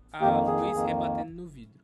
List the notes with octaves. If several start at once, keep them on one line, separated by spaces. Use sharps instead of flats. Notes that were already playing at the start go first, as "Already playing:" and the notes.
F2 D#3 A#3 G4
G#4
F2 D#3 A#3